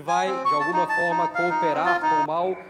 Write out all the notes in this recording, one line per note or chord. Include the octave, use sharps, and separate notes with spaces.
G#5
C4
C#6
A5
D#4
A5
D#4
F5
D#4
C4
F4
D#4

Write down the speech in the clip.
vai, de alguma forma, cooperar com o mal,